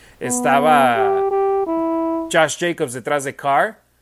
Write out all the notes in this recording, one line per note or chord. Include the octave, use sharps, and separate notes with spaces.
B3
G4
G4
E4